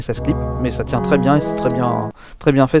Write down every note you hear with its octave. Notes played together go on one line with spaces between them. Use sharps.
C#2 B2
C#3 F#3
E3 G#3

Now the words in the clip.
ça se clip, mais ça tient très bien et c'est très bien très bien fait